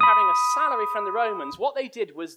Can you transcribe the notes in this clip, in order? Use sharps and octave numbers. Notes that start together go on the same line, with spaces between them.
B5 D#6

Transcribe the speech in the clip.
having a salary from the Romans, what they did was